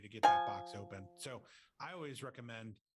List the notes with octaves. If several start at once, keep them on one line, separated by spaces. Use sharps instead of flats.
F3 G#5